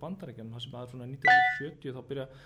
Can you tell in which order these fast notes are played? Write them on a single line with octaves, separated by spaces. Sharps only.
B6 F#5 A6